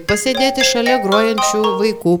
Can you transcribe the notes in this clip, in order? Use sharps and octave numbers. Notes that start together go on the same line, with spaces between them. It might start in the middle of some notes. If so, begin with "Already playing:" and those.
G#4 G#6 C7
C#5 G5
C5 G#6 C7
D#5 G5 A#6 C#7
C5 C#6 F6
D#5 G5 C6 D#6
A#4 A#5 C#6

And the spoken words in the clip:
pasėdėti šalia grojančių vaikų,